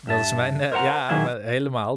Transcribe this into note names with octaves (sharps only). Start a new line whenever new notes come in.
G2 E5 A5
A#4 C5 E5 F#5 A#5
D#3 F#3 A#3 B3 E4 G#4